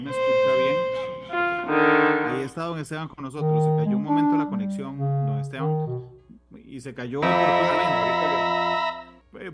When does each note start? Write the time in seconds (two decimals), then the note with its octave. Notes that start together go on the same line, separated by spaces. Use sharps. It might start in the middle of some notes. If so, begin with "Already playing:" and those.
0.10 C5
1.31 F4
1.67 D3 D#3
3.39 D#3
3.86 G#3
4.08 D4
4.48 G3
4.95 C#3
5.56 D#3
5.87 B2
7.22 F2 E5 A#5 B5